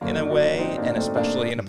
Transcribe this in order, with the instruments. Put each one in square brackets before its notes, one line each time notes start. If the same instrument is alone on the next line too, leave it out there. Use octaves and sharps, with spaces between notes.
[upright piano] F#2 D3 A#3 D4
D#4
D4 F#4
C4 D#4
A#3 D4
A#3
A3 C4
A#3 D4